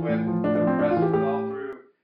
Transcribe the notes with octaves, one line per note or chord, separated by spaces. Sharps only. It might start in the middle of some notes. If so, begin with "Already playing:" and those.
Already playing: E3 F4
A2
F3
A2 D4
D4
F3
C4
A2 D4
F4
E3
G4
A2 G4